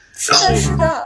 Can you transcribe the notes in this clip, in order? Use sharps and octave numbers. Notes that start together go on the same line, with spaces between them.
D3 C#5 F5
C#2
D#2 D3
E4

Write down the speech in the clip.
然后，是的。